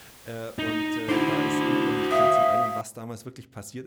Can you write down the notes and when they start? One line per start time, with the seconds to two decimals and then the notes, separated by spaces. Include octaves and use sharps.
0.59 D#4
1.09 D4 E4 F#4 C5
2.11 E5 F5 D#6